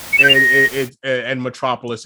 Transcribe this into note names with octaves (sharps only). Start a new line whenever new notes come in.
C#7
E7
G6
F7
A#6